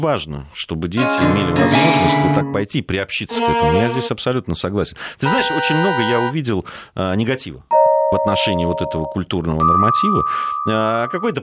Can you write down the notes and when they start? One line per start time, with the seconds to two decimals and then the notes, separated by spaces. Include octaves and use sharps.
0.97 G#3 C#4 F4
1.18 B2 D3
1.56 C#3 A#3
1.72 D3 E5 G#5
2.09 B5
3.34 A#3
5.25 B4 G5 A#5 B5
7.71 C#5 D#5 A#5
9.60 D6 D#6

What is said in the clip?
важно, чтобы дети имели возможность вот так пойти и приобщиться к этому. Я здесь абсолютно согласен. Ты знаешь, очень много я увидел э, негатива в отношении вот этого культурного норматива. А, какой-то